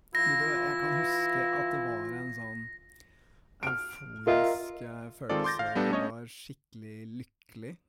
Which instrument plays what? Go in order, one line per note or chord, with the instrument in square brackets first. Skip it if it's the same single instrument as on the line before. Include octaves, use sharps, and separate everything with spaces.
[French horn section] E3 F4 [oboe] E4 [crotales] A#6
[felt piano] F6 D7
[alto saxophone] F4 [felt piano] A#4 D#5 E5
[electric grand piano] D#3 G#3 C4 F4 A4 D5
C6 D6 G6 A6 A#6
F5
G3 B3 D4 A4
A3 C#4 C#5 D#5